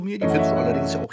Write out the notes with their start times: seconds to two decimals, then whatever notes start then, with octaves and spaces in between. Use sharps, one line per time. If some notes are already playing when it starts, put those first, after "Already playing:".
0.21 F#2 E3 A3 C#4 D#5
0.30 F#5
0.39 E5
0.56 F#5
0.74 E5